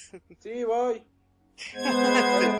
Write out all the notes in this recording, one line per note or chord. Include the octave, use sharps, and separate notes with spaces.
G#3 B3 C5 G#6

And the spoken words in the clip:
sí, voy. Dale,